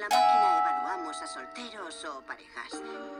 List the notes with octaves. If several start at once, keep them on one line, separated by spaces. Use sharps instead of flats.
E5 F#5 G#5